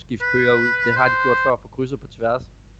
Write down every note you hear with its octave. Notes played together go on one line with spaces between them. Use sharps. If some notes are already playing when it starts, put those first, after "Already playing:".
B4
C5